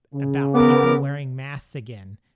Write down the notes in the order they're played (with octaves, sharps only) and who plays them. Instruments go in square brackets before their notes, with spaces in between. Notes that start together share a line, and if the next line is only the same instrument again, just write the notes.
[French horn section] C#3
[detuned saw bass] B3 [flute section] A#4 D6